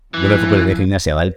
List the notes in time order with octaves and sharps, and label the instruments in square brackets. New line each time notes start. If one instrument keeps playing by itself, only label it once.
[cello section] F2 F3 [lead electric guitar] E3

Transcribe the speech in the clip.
yo me fui por el de gimnasia, ¿vale?